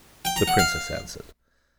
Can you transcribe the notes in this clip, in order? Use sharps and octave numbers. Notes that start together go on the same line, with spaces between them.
G5
A#5
F#5
F5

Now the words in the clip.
the princess answered.